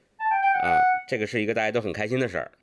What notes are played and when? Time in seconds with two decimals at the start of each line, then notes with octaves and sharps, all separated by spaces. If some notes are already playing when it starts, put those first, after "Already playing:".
0.19 A5
0.31 G5
0.42 G5
0.53 F#5
0.65 F#5